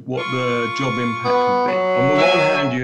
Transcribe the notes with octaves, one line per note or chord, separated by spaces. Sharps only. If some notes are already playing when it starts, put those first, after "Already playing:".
F4 C#6
B3
F#3
E5 G#5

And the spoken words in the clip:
what the job impact will be. On the one hand, you